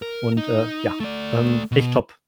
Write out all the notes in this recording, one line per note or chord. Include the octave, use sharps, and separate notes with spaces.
A#4
D#4
A3 D5
B2